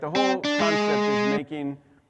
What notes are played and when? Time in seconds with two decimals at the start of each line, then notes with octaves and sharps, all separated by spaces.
0.16 C4
0.45 D4
0.60 G#3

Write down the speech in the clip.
The whole concept is making